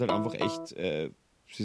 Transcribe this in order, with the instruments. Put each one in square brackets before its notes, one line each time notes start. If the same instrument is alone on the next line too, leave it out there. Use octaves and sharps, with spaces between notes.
[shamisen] E3
E3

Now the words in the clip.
halt einfach echt, äh, sie